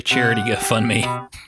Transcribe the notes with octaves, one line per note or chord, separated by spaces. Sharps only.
C3 F#5
G4
B2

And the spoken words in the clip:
charity GoFundMe.